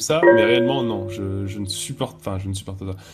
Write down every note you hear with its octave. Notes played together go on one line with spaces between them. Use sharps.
F4 C#5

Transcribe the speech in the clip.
ça, mais réellement non, je, je ne supporte, enfin je ne supporte pas.